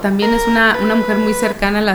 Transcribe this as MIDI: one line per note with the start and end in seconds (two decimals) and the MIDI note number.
0.23 0.58 70
0.74 1.52 71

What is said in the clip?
también es una, una mujer muy cercana a la